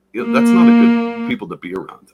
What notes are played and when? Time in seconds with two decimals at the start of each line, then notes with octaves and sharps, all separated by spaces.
0.22 A#3